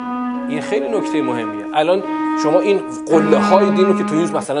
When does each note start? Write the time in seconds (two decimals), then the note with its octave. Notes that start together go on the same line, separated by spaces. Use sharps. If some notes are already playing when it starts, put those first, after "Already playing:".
Already playing: B3
0.38 C#4
0.92 D#4
2.02 D#4
3.11 G#3
3.66 G#3